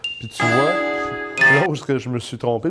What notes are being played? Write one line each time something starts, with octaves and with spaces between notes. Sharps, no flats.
F7
D4 E4 F#4 G#4
C3 F3 G4 A6 D#7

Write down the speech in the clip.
Puis tu vois, là où je me suis trompé.